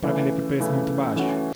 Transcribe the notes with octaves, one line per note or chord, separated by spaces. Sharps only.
C#3 E3 A3
C#3 E3 A3
E3 A3 C#4 F#4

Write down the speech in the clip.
para vender por preço muito baixo.